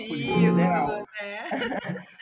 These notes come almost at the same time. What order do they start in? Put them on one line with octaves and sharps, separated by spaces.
C#4 G4 G#4 F3 A#3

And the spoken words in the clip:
A Polícia Federal. Né?